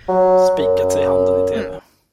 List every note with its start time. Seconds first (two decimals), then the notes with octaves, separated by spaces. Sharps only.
0.08 F#3
0.58 F#2